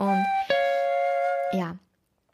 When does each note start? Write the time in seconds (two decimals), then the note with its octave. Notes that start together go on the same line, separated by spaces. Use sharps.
0.04 G5
0.50 C#5 F5